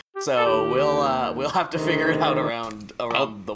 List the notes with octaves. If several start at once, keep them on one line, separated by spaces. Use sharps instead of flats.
G4
A4
D#2 D#3 G4
D2 C3 D#3